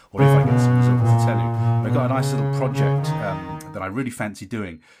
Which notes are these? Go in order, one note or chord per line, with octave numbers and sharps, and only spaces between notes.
C#3
B2
A#2
A#2
B2
C#3
C#3
D#3